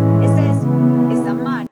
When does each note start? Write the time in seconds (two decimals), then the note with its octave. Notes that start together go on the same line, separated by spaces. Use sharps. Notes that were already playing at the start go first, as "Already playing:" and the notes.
Already playing: A2 E3 G#3 C#4
0.61 C#3 E3 B3